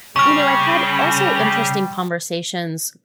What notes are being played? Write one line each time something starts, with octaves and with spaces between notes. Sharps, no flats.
C#3 G3 C#6 F6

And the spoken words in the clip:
you know, I've had also interesting conversations.